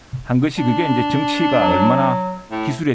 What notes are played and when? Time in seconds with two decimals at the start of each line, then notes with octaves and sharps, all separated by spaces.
0.58 D4
1.60 F#3
2.51 A2